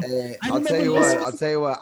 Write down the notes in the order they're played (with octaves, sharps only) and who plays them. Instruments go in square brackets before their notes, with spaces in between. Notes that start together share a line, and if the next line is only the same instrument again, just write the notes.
[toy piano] E4 B4 E5 B5